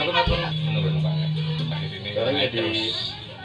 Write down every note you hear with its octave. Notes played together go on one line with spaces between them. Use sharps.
D3 D#3